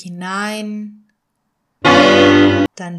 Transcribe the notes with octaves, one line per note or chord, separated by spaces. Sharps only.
G2 B3 C#4 F4